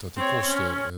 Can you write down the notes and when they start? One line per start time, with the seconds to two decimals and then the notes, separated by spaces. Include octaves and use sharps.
0.16 C4 C#5
0.48 C#4